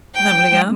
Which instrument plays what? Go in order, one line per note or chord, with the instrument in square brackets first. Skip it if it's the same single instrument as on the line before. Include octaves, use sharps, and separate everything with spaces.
[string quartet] G5